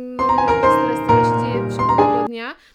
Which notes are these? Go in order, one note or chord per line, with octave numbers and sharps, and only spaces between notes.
C4 C6
A#5
G#5
A#4 A#5
D#4 C5 C6
A#2 A#4 A#5
G3
C6
A#5
D4 G#4 G#5